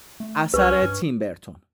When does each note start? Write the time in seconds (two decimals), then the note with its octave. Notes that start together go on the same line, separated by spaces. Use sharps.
0.20 A3
0.54 C2 C#4 B4
0.82 G2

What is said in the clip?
اثر تیم برتون